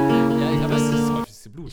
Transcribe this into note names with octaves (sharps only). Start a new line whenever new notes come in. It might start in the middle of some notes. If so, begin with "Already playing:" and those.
Already playing: C#3 C#4 E4
A#3
A#3
D3
A#3
A#3